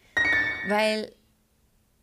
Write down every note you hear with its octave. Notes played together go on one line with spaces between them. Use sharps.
A#6
C#7
A6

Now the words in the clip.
Weil